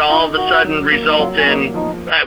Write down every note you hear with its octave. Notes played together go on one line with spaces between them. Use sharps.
D#4 F4
F#4 A#4
F#3
A#3
D#4
F#3 F4
C#4
A#3 D#4
F3 D#4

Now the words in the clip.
all of a sudden result in that